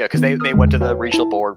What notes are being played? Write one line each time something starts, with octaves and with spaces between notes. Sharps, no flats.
D#3 B3
A#4 D#6 F6
E2 D3 G#3
F#4 B4 C#5 F5 G5
E4 G#5 A5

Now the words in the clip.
know, because they they went to the regional board,